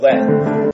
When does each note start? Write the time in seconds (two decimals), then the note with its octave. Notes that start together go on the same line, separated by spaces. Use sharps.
0.10 A3 C4
0.28 D3
0.46 A3 D4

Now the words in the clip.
then.